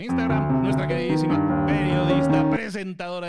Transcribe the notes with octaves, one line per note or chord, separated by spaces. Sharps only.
F2
D2
C3
D2
B3
D#3
G2
D#2
D3
D#2
C#4
D#3